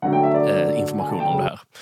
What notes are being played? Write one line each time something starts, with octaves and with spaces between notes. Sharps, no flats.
D3 F#3 A3 F#5
G5
E5
D5
G#5
A5
G5
C#3 F#3